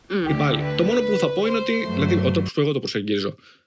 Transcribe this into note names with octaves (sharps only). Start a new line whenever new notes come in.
D2 D3 A3 G4
B4
C5
G2 F#3 A3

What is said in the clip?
υπάλληλο. Το μόνο που θα πω είναι ότι. Δηλαδή, ο τρόπος που εγώ το προσεγγίζω.